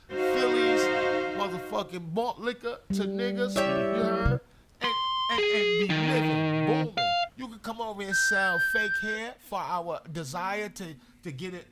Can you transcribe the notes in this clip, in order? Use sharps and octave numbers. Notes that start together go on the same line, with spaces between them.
D#4 F#4 C5 F5
G3
E4 G4 C#5 D5 E5
E4
F#3
C3
C6
G#4
D#3
F5
G6